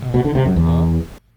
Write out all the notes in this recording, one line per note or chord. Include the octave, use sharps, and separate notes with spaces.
B2
D3
C3
F#2
E2